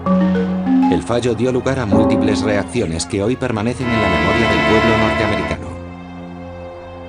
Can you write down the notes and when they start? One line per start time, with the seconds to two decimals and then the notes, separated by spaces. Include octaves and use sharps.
0.06 F#3
0.21 D#4
0.35 A#4
0.48 F#3
0.66 C4
0.82 G#5
1.92 E2 G3 A3 C4 C#4
3.83 D2 E4 F4 A4 F#5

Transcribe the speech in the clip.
El fallo dio lugar a múltiples reacciones que hoy permanecen en la memoria del pueblo norteamericano.